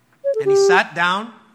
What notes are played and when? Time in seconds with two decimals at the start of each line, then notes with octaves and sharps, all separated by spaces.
0.24 C#5
0.35 A4
0.45 G4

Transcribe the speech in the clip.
And he sat down.